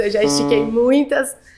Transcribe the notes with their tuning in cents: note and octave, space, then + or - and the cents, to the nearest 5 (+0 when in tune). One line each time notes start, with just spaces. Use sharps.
D3 -45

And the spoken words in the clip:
Eu já estiquei muitas